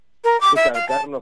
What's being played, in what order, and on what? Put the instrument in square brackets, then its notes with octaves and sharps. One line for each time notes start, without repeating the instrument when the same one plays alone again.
[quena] A#4
D6
E5
F5
A5